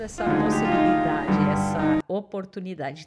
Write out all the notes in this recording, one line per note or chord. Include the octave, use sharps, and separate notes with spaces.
F4
D2 D3 G#3 D#4
G4
F4
D#4
F4
G2 D3 G3
D#4